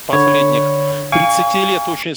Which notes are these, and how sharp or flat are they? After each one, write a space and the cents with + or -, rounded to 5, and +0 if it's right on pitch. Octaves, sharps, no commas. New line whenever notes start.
D3 +0 C#5 +0 B5 +0
F5 +0 G#5 -30 C#6 +30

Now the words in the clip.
последних 30 лет очень